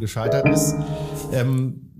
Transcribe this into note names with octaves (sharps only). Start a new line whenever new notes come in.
G#4 B4 D5 E5
C#2 D3 D#3 D#5 D7